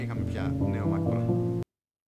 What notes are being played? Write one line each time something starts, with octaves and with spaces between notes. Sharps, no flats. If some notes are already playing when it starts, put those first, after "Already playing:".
Already playing: A#2
F1
C#3
G2
E3
A#2
F3